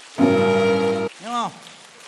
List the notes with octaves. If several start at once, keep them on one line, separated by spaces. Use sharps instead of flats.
A1 G2 C#3 F#3 A#4